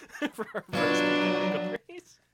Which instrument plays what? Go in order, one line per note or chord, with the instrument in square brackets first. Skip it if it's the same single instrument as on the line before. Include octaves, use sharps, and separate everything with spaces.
[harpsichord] B2 F4 B4 [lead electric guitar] F#3 [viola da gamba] D4